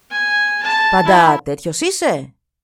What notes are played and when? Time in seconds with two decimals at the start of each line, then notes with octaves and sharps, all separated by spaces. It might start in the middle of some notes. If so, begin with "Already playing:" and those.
0.11 G#5
0.63 A5
1.05 E4